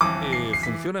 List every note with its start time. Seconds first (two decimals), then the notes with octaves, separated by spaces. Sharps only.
0.01 G1 F2 E3 D6
0.33 C7
0.53 C7
0.63 E3 B6